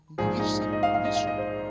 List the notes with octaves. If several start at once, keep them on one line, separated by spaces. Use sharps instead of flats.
A#1 G#2 F3 G#4
D#4
D#4
D#5
F5
F5
D#5
F5
D#5
C5